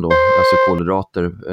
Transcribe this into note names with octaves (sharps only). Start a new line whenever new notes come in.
C5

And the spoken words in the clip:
då, alltså kolhydrater,